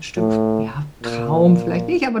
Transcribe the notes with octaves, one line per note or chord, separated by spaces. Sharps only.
A2
A#2
A#2